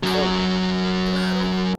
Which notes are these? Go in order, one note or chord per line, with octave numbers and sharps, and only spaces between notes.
F#2 F#3